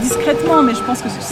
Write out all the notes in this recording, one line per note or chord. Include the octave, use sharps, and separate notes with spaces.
A#4
E6